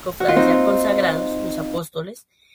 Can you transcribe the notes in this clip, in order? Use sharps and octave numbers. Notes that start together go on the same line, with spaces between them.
F#4
F4
C4 D#4